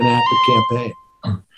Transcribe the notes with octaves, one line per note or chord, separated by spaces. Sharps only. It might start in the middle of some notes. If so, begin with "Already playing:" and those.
Already playing: A#5
C6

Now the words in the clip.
an active campaign.